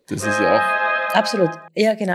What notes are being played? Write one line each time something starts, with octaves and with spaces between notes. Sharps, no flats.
C5 D#5 E5 G#5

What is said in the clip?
Das ist ja auch. Absolut. Ja, genau.